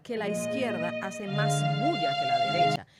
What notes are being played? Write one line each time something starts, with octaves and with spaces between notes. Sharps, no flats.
A#2 F3 G#3 D#5
D3 G#3 F5
F5
C3 D#3 G#3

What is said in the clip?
Que la izquierda hace más bulla que la derecha.